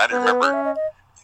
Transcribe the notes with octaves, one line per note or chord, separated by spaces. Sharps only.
B3 B4
A#4
B4
C#4 C#5
E5
D#5
D#5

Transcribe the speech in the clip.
I didn't remember